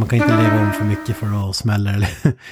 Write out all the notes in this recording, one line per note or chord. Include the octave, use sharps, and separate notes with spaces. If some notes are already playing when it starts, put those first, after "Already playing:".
D4
E4
D#4